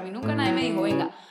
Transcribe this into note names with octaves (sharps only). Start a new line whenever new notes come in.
A2
F#3
E3
C#3